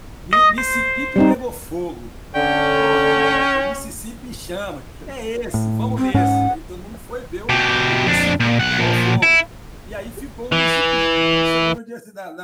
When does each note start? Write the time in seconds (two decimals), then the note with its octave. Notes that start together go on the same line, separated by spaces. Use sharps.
0.33 D#5
0.58 C5
1.16 G3 C4 D#4
2.35 D3 C#4 G5
5.54 A2
5.98 C4
6.14 G#2 C#4 F#5
7.49 B2 G4
8.06 F2 D4
8.40 A#2
8.60 B1 F#5
8.79 A#2 F3
9.23 E4
10.52 E3